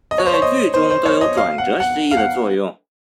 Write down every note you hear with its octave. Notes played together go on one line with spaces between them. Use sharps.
D#5
C#5
C5
C#5
D#5
C5
C5
C#5
D#5
F5
F#5
F#5
F5
F#5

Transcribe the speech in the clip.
在句中都有转折诗意的作用，